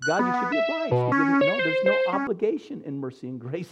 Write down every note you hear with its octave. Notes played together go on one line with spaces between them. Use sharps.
F#6
B3
B3
E5
B2
C#4
C#5
C5
C5
C#4